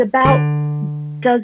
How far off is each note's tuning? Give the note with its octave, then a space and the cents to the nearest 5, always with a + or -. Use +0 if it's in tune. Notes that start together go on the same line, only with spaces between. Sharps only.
D3 +15